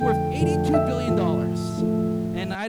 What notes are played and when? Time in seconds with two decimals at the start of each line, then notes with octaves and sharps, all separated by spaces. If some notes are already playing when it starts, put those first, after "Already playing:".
Already playing: F2 D3 A3 G5
0.40 F2 D3 A3
0.74 E5
1.07 A2 F3 A3
1.77 A2 F3 A3